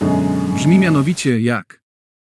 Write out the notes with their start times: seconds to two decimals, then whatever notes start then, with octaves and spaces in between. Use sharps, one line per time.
0.01 F#2 B2 D3 G#3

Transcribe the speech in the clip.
Brzmi mianowicie jak?